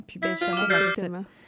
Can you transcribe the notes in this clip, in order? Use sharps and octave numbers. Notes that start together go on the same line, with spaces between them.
E4 B6
F4
D6 F6
G3 G6 C7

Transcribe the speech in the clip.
Puis ben, justement, la réception